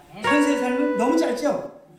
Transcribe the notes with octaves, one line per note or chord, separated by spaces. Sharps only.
A#4 B4 C#5